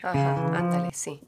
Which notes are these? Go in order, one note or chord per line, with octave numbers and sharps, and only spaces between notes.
C#3
E3
F3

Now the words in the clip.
Ajá, ándale, sí.